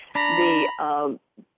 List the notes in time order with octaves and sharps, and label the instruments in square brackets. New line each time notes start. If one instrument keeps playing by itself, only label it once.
[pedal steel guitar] D4 [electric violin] A#5 [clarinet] B5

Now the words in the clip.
the um,